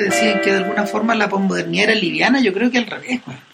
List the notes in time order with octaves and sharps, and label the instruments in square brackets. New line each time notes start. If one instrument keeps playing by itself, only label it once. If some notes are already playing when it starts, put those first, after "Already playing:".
[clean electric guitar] E4 G4 D5 F5